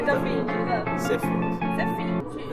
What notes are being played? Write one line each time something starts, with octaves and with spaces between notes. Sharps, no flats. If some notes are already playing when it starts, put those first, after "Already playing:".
Already playing: D4
F3 A3 C#4
F3 A3 C#4 F4
F#4
F3 A3 C#4 A4
F5
F3 A3 C#4 G#5
A5
F3 A3 C#4 G#5
A5
F3 A3 C#4